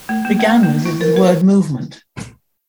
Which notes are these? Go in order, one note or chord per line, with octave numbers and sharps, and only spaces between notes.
A3
A#3
A3
A#3
E4
A#4
B4